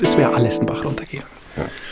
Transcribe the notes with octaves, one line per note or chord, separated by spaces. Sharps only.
E3 A3 B3 D4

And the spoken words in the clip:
Es wäre alles den Bach runtergehen.